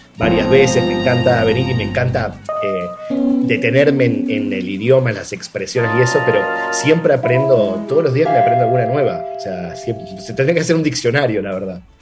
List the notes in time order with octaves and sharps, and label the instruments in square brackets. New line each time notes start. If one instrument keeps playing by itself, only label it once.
[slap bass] G1 G#3 B3 [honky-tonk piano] F3 [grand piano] C4 [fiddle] A#5
[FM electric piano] D#5
B3 C#4
[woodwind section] F#2 A#2 F4 A#4 D#5 A5
[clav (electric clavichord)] E4
[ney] G#3
G4
[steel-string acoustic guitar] G4 E5 F5 G#5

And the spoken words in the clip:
varias veces, me encanta venir y me encanta eh, detenerme en, en el idioma, en las expresiones y eso, pero siempre aprendo, todos los días me aprendo alguna nueva. O sea, siempre, se tendría que hacer un diccionario, la verdad.